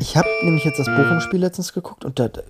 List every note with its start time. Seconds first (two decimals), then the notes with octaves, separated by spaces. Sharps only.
0.22 A4 E5 D6 D7
0.87 A#2 F5